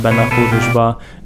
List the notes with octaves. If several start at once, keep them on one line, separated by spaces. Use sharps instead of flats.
B2 B4 C#5
B2 A4 B4
B2 F4 G4
D5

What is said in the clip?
benne a kurzusba.